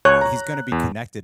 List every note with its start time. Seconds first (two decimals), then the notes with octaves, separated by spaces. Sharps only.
0.05 C#2 C#5 F#6
0.21 A#5
0.72 E2